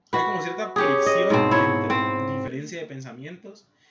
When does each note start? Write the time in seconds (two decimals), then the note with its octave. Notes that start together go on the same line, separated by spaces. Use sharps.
0.13 F#4 B4
0.76 C#4 G4 G#4
1.06 D#5
1.30 G#2 B2 C4
1.51 E4 C#5
1.90 C4